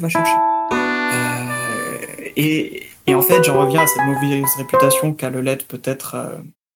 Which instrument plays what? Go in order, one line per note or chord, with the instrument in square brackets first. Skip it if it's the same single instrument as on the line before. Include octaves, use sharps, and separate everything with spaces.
[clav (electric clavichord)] E4 [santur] A5
[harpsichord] B3 F#4 [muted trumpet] D4 [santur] B4
[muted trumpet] D5
[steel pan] F#4
B4
G4
B5
G#5
G#5
B5
C5